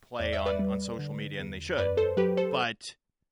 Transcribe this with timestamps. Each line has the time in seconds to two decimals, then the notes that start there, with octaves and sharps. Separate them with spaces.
0.19 E2 D5
0.33 E5
0.46 B4 D5
0.59 G3
0.99 D3
1.38 E2
1.78 F#2 B4 D5
1.97 A4 C5
2.17 F#3 G4 B4
2.37 A4 C5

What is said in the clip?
play on on social media, and they should, but